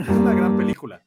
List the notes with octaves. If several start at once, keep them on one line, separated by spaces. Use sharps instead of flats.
G2 G3 A#3